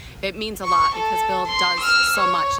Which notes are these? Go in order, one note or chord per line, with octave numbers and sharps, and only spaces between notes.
C#6
A4
C6
E6 F6
C#5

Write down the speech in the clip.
It means a lot because Bill does so much.